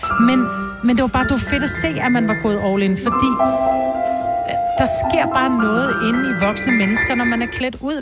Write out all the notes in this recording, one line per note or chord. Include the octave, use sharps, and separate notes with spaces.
E6
G3 D6 F6
F3
G3
G3
A3 F6 A6
G3
G6 B6
F3
E3 A6 C7
D3
A6 C7
E3
A6 C7
A3
G3
C4
D6
B3 C6 E6
C4 E5 G5
E5
F5
F5
F5
E5 G5
C4 F5 A5
D4
E4
C6 E6
E4
G3 D6 F6
F3
F6
G3 E6 G6
F3
G3 G6 B6
B6 D7
A6 C7
B6 D7
A6 C7
B6 D7
A6 C7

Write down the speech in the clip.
Men, men det var bare det var fedt at se, at man var gået all in, fordi øh, der sker bare noget inde i voksne mennesker, når man er klædt ud.